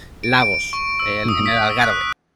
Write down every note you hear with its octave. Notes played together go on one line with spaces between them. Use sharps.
D7
D7
C#6
E6
D#6
B6
F#6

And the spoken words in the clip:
Lagos, en el Algarve,